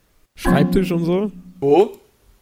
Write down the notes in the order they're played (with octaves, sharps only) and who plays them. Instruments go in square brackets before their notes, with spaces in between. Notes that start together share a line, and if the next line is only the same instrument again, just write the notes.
[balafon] F3 F#3 B3 C#4 F4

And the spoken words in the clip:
Schreibtisch und so. Wo?